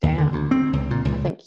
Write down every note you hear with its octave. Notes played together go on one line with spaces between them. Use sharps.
D#2
D3
D2
C4
C#2
A#2
C#2